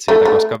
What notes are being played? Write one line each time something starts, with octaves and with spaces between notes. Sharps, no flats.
A3
A3